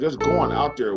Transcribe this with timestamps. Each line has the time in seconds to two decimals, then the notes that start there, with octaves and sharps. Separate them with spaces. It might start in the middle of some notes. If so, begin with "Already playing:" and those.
0.20 A#1 A4